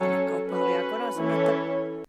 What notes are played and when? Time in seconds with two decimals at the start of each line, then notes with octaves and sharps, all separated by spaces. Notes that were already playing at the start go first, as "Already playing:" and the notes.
Already playing: F#3 C#4 A4 C#5
0.46 C#4 F#4 B4
1.16 E3 C#4 E4 A4 C#5